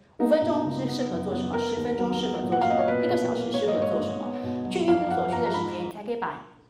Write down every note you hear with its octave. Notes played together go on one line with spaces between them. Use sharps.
A#3 D#4
B2
C#2
B3
F#2
B3
B3 A#4
D#2
F#3
B3
A#2
F#5
A#2 F5
D#5
C#5
B2 B4
B2
A#3
A#3 C#5
D#5
G#2
C#5
G#2
B3
B2
F#3
F2 F5
F2 F#5
F2 A#5
A#5
G#2 B5